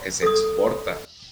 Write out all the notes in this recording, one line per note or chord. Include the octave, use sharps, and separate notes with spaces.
A4 D#6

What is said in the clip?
que se exporta